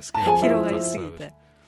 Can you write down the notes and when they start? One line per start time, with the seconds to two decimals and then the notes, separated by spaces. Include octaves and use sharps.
0.14 A5
0.26 F3 G#4 G#5
0.42 F3 E4 E5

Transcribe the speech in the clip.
好きな音楽もたくさんあるし